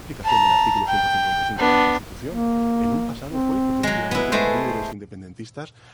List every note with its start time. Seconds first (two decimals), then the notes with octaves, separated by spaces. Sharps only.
0.23 A5 A#5
0.86 G5
1.58 B3 D4
2.28 A#3
3.30 C4
3.83 F#3 G#3
4.11 B3 E4 B4
4.32 G#3 A3 C5